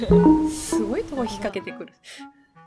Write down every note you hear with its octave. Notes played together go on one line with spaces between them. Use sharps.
A1 F3 G#4 A#5
D#4 A#5
E4
A5